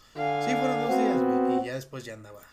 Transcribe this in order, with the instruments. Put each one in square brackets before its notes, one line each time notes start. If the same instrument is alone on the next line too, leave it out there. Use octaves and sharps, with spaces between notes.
[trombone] D3 [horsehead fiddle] F5 G#5
[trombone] B3 [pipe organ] C4 F#4